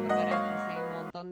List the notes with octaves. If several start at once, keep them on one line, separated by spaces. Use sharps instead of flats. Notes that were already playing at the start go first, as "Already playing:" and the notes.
Already playing: G#2 F#3 A#3
D#5 F#5
C#5 F5
B4